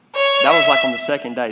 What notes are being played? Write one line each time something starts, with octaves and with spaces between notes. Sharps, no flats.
C#5
E5